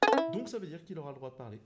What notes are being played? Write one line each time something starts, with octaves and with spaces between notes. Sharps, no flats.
G#4
A4
C#4
E4